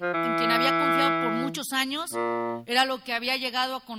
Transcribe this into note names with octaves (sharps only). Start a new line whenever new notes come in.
F3
E3
A#2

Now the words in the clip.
en quien había confiado por muchos años, era lo que había llegado